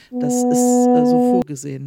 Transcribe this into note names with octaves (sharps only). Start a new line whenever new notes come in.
B3